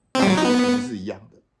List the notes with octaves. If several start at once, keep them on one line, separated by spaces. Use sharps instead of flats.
C4
G3
F#3
D#4
B3